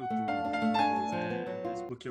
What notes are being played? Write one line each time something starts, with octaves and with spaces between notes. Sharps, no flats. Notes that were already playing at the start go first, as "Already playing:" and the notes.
Already playing: F#5
A3
D4 F5
D4
F5
A3
A5
D4 G#5
D4
F3
B3
F#3
F4